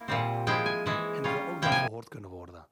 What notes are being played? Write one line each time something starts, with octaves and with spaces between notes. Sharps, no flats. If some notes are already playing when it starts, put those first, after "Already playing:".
Already playing: A#3 E4
A#2 G3 C4
F3 G#3 E4 G5
G#5
E3 G#3 E4
G3 C#4 F4
C3 F3 A#3 E4 G5
G#5